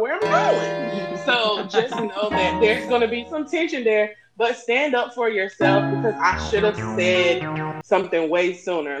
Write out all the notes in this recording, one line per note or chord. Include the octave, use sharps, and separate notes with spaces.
E3 G3 G#3 F4 E5
F5 A#5 C6
E2 F3 F#3 D#4 C#5 A#5
A#4 F#5
C#3 E4 G#5
D#2
F3
A2
F#4
D#3
D#3